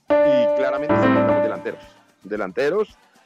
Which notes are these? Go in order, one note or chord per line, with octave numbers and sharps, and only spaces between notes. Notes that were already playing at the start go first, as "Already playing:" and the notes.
D4
A2 G3 D4
C4
D4
D4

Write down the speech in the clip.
y claramente sí necesitamos delanteros, delanteros